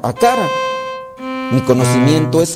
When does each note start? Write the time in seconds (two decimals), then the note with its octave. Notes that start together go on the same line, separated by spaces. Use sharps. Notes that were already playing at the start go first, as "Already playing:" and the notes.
0.18 C5
1.20 C4
1.77 B2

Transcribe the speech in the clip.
a cara. Mi conocimiento es